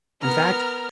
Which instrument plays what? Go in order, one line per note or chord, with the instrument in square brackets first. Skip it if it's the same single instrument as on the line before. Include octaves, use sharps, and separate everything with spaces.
[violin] B3 A#4 [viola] A#5 [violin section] F6